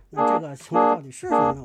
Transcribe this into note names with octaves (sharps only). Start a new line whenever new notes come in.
A#3 D4 G#4
A#3 D4 G#4
A#3 D4 G#4